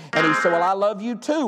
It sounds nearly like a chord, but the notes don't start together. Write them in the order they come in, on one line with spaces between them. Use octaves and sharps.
A#3 C4 G#3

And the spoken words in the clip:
And he said, Well, I love you too.